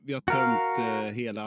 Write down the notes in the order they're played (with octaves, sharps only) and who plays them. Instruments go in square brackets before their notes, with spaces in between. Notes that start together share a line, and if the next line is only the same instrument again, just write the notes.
[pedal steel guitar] F#4 A#4 F5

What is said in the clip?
vi har tömt eh, hela